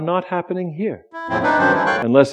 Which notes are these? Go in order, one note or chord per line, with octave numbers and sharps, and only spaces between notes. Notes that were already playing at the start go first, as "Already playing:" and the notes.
E4
E2 A2 F3 C4 E4
D4 D#4 B4
G2 D#3 F#3 C#4 D4 C5
E3 E4
A4 C#5 F5 G5 C#6 F#6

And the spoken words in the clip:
not happening here unless